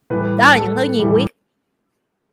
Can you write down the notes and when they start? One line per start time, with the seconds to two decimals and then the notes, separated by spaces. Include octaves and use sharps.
0.10 A2 E3 G3 B4
0.55 A4
0.99 A2 E3 G3